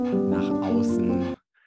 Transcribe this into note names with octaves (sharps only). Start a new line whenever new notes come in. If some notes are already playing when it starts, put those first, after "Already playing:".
Already playing: B3
G3
D4
D4
A#3
F4
C4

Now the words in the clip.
nach außen,